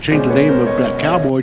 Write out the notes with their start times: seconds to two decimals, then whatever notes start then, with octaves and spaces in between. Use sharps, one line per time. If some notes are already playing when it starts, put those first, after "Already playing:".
0.11 C#2 B2 G#3 C#4 C5 D5
0.30 B4 C#5
0.48 A#4 C5
0.67 C#5 D#5
0.94 D#5
1.01 E5
1.09 C#5 D#5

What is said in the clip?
change the name of that cowboy